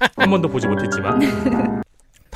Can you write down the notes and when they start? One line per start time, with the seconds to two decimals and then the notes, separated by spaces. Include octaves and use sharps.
0.17 G2 G3 C#4
0.63 G2 G3 C#4 G#6
0.77 G6
0.92 F6
1.08 C2 A#2 G#3 D#6
1.53 C2 A#2 G#3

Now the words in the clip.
한 번도 보지 못했지만. 음.